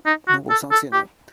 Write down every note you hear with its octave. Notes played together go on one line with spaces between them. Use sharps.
D#4
F#4
A4
A4
G4